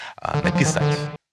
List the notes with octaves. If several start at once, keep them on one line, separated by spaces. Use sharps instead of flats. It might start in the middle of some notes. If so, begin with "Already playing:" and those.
D3
F3
F3
D#3
D3